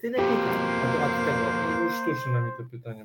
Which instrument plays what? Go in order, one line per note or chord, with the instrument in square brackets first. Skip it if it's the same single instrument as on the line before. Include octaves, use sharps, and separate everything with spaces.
[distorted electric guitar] F2 B2 [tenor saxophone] A#3 [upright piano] G4 [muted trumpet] C5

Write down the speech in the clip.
tyle pytań na temat tego, One były sztuczne na mnie te pytania.